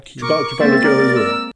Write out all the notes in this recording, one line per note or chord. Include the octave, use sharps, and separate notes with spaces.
A#4 C#6 D6
G#3 A#3 C4 F4 C5 E5 A6
A#4 D5
E6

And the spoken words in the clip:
Tu parles, tu parles de quel réseau là?